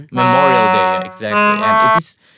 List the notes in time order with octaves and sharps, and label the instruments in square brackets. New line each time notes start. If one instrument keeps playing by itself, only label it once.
[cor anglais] F#3
G#3
A3